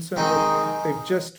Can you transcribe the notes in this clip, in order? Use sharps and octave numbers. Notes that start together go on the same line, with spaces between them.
D#3 G#3 C4 D#4 G#4